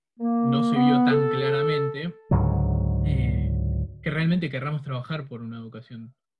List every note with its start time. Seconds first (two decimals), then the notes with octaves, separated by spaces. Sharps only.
0.20 A#3
0.76 B3
1.11 A4
2.31 C#2 G#2 D3 F#3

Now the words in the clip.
no se vio tan claramente, eh, que realmente querramos trabajar por una educación